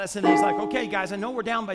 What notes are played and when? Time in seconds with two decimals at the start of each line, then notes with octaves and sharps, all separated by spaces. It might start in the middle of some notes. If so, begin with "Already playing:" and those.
0.23 D#4 G#4 F5 G#5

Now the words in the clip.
us and he's like, okay, guys, I know we're down by